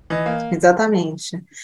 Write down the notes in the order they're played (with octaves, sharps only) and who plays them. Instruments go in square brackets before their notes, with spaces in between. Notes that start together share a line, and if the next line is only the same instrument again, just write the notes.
[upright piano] E3 D#5
A#3